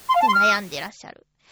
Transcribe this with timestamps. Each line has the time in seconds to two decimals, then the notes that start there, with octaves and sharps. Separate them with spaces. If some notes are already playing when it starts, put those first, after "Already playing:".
0.09 C6
0.15 F5
0.21 A5
0.28 C6
0.34 F6